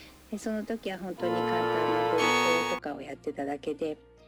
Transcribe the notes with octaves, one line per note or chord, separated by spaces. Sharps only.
A#2 F4 A4 B5
B3 G#5 A#5 C#6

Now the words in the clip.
その時は本当に簡単な文法とかをやってただけで